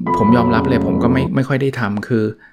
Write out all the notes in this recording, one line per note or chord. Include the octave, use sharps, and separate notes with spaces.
F2 B5
F#3
C#3
F1
F2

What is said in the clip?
ผมยอมรับเลยผมก็ไม่ไม่ค่อยได้ทำคือ